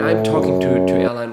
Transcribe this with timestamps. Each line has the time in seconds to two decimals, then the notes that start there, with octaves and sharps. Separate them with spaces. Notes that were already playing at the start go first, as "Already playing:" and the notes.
Already playing: A2
0.33 F#2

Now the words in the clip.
I'm talking to, to airline